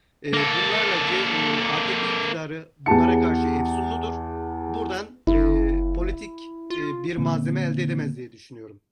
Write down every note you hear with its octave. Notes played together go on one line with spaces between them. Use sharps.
A#3 A4
E2 B3 G4 G#4 A5 C#7
F#1 E4
F4
A#2 D3 A#3 C4